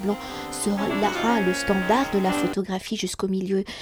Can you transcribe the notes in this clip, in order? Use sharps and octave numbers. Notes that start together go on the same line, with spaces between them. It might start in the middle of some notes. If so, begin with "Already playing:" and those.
Already playing: D#3 A#3
C4
D3 G3 B3
C3 E3 A3 C4 C#4
D4 E4
E4 F#4
D#4 F4
A#2 F3 A#3 C#4
D#3 G#3 C4
D3 G3 B3 C4 D4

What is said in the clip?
blanc sera le standard de la photographie jusqu'au milieu